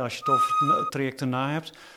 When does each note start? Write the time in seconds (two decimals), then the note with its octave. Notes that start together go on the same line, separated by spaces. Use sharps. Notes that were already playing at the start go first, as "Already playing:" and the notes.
0.23 D#6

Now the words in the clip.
als je het over het traject erna hebt.